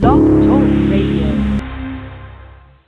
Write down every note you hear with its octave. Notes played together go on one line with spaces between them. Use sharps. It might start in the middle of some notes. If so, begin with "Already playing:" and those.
C#2 G#2